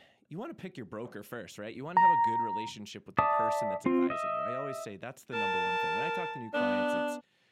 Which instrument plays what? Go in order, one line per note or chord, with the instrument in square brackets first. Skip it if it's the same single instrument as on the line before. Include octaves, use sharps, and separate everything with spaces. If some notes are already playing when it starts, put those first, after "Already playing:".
[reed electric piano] A#5
[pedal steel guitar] D5 E5 A5 D#6
C4 F4
D#5 E5
[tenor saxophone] A#4 [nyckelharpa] A5
[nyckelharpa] B3 [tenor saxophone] D4